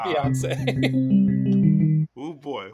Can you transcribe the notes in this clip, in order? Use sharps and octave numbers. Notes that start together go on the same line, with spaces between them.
C3
C3
C3
C3
C4
G3
C3
G3
D#3
D#3